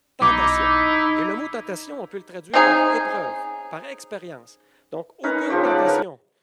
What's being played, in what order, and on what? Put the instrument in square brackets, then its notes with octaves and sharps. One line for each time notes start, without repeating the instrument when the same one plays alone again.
[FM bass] B1 [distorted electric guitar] D#4 [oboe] E4 [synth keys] D6
[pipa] C4 C#4 D#4 G#4
[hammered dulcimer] C#4 D#4 A#4 B4
C#3 F3 G4 C#6
D5 F#5 A#5
A#4 B4 C#5